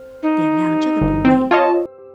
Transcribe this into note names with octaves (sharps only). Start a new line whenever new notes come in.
D#4
G1
C4
F4 C#5 D#5 A5